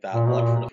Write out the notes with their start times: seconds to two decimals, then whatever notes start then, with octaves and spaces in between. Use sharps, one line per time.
0.13 A#2
0.26 B2
0.39 A#2